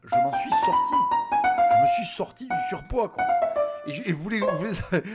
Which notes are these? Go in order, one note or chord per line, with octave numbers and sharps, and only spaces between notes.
F5
G5
A5
A#5
B5
B5
A#5
G#5
F#5
F5
F5
F#5
F#5
F5
E5
D5
C5
C#5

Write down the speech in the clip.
Je m'en suis sorti. Je me suis sorti du surpoids, quand. Et, vous voulez, vous voulez